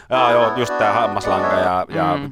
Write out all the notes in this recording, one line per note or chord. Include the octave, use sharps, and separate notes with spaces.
B3 E4 A4
G#4 B4
A4 C#5
B4 D5
B3 D4 F#4
G#3 B3 D4 F#4 D5 F#5
D5
C#5 E5